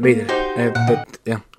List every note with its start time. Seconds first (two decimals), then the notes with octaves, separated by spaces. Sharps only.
0.03 A#3
0.29 D#4 F#4 G4 C5
0.75 A#2 F#5
0.88 D3 D#5 G5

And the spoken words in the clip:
veider, et, et jah